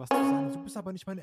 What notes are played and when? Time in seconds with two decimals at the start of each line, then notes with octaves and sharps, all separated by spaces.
0.11 C#4